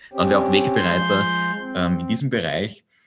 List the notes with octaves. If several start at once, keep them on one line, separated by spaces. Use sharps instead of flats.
C4 C#4 G4
F3 G#3 C6 G6
C4